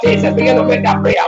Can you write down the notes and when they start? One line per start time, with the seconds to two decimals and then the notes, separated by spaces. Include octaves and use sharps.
0.05 G2 D#3 G3 D#4
0.24 D#4
0.41 D#4